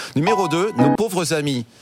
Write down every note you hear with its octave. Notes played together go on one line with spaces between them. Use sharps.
F#5 B5
C#3 B3 D#4 D#5 G#5